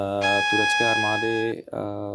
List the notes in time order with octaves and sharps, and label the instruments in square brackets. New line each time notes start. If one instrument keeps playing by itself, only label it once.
[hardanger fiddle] G#5